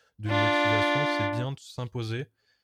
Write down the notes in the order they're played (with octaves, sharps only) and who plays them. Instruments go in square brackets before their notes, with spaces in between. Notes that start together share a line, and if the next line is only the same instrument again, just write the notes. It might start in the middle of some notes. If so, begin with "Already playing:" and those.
[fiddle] D4 F4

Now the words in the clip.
de motivation, c'est bien de s'imposer